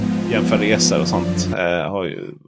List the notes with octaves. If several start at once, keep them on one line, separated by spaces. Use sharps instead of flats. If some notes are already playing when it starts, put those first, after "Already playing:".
Already playing: G#2 F3 G#3 B3
C#5
F#2 D3 F3 D5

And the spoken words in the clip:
jämför resor och sånt. Eh, har ju,